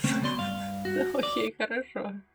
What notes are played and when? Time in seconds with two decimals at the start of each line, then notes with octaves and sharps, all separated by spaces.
0.04 C#3 A3 C4 C#4
0.21 B1 B2 D5 C6
0.39 G2 F5
0.85 F#4
1.23 D5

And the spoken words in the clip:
Окей, хорошо.